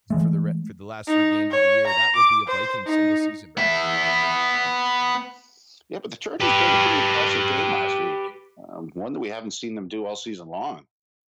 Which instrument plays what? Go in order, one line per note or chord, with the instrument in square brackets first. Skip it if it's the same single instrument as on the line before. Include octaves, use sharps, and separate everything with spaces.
[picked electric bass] E3 G#3 A3
[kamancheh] D#4
C#5
A#5
D6
C5
D#4
[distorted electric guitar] B3 E5
G4 B4